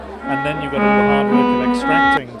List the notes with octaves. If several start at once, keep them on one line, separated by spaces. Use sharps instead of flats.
C#4
G#3
B3
C#4